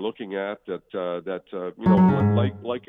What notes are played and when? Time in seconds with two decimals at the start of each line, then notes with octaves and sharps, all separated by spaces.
1.86 F#3
1.97 F#3
2.08 C#3
2.20 G#2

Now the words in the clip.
looking at that uh, that uh, you know like like